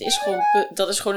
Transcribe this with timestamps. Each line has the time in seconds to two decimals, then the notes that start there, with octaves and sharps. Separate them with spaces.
0.05 G5
0.14 G#5
0.22 D5
0.31 F#5
0.39 G#5